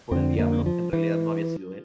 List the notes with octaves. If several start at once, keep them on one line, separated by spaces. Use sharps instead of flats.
F2 D3 C4
A#3
F3
E3